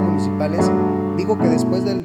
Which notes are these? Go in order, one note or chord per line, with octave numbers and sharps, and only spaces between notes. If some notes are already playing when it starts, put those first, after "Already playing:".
Already playing: G2 F#3 A3 D4 F#4
G2 F#3 A3 D4 F#4
B2 F#3 A3 E4